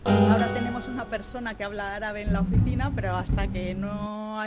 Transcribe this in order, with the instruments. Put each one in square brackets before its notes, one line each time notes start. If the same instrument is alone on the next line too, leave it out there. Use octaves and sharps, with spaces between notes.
[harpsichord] G2 G#3 A#4 G5
F#4
[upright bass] F3 F#3
G#2 B3
F#2
G#2
C#3 G3